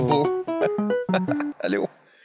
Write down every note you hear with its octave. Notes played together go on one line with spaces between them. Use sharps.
A#5
F#4
E4
G#4
G#3
B4
F#3
D4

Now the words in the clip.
beau. Allô?